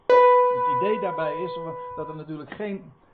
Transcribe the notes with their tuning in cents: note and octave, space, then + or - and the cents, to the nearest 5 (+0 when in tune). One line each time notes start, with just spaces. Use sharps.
B4 +5